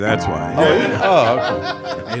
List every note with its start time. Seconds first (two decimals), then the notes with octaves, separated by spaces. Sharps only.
0.06 F2 C3 D#3 F5
0.25 G5
0.61 A#4
0.68 C5
0.74 C3 D#3 G3 C4 A#4
1.24 F5
1.37 D#5
1.49 G2 D#3 G3 C5